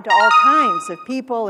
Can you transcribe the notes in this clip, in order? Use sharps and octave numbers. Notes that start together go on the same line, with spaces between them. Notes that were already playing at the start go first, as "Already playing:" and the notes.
A#5
F6
D#6